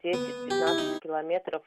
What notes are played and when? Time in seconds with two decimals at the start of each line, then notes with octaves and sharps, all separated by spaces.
0.13 B3
0.50 G4
0.67 E4
0.78 D#4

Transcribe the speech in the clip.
10-15 километров